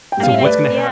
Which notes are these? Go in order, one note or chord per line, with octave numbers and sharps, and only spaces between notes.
G2 G5
F5
E5
A3 B4 D5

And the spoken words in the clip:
I so mean, what's going to yeah.